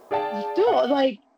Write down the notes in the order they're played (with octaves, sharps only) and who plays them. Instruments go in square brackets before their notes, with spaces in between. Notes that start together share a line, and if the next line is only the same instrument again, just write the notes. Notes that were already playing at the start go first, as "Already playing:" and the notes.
[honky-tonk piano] G#4 D5 F5 G5 A5
F#5